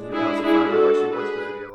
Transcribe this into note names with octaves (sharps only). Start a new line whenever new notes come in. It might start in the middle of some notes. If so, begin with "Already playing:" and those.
Already playing: G#3 D4
E4 G#4
E4 G#4
F#4 A4
G#4 B4